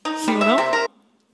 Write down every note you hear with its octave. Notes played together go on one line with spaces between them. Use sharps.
D#4
G3
E5
C3
A#4